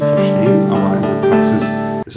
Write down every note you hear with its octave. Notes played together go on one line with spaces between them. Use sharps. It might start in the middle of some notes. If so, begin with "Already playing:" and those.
Already playing: D3 A3
G3
G3
A2
A2
G4
A3 A4
A3 A4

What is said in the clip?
verstehen, aber in der Praxis ist